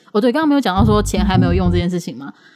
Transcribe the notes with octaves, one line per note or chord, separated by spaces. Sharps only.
D1 F2 A#2 D3
G1
A#1 G#3
A#2 E3 B3 C4
E1 C2 F2
G1 F#2 F3